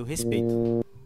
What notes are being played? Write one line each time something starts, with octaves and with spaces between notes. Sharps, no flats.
A#2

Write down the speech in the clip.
o respeito.